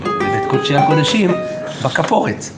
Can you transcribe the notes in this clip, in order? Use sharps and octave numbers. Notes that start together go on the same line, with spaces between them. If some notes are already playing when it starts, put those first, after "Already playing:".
G#4
G4
G#4
G5
B4
D#5